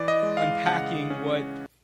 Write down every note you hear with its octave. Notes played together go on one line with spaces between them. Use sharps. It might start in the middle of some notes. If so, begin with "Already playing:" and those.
Already playing: E3 D5
D#5
G#3
F5
C#3 F#5
C#4